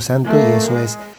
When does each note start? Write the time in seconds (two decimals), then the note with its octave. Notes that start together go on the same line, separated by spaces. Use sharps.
0.25 A3 A#3
0.69 G#3